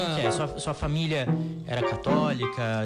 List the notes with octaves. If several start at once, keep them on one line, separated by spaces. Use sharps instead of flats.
F4 G#4 A#4 C#5 E5 F#5
B2 D#3 E3
F4 G4 C#5 D5 A#5 D6
F3 G3 A3 A#3 C4 D4
G4 C6 D6 D#6